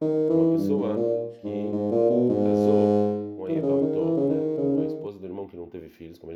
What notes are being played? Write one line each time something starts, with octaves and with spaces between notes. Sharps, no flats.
D#3
E3
G2
G#2
A#2
G#2
G#2
A#2
B2
G#2
E3
D#3
C#3
D#3
E3
C#3
D#3
C#3
D#3